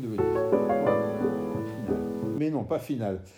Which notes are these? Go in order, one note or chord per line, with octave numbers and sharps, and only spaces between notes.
A2 F#4 A4
A4 C#5
G#3 B3 B4 D5
C#5 F5
A2 B4 D5
G#3 B3
A2
G#3 B3
A2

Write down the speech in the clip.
de Venise. Point final. Mais non, pas final.